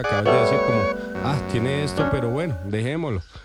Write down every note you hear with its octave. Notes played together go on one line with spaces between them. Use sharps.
G#4 D5 F#5
G3 A3 B3 C#5
F#2
C#4 D4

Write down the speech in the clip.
acabas de decir, como, ah, tiene esto, pero bueno, dejémoslo.